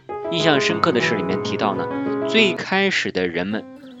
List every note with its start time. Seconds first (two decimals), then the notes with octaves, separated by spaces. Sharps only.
0.09 G#4
0.24 E4
0.40 G#3
0.54 G#3
0.70 G#2
0.85 F#3
1.00 E3
1.15 G#3
1.30 G#2
1.45 G#2
1.61 B2
1.76 B3
1.91 C#4
2.06 G#3
2.21 E4
2.37 B2